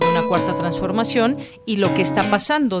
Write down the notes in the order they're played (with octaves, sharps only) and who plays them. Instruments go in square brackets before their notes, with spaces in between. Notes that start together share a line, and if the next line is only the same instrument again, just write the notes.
[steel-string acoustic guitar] A3 A#3 E5 [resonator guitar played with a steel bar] B4
[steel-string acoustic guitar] G#2 C#3
F2 C#3 D#4
G3 G#3 C4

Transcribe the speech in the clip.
de una cuarta transformación, y lo que está pasando.